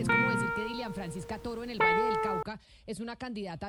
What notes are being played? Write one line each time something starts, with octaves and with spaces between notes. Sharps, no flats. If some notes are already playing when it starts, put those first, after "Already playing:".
Already playing: C2 A#2 F3
A#4
A4